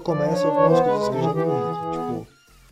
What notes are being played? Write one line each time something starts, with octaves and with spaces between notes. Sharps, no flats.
F3 D5
D4
C#5
D4
E3 C#5
B3 C5
G#3 B4
C3 B4
E3 A4
G#4
E3 G4
B3 G#4
E3
E3
B3
E3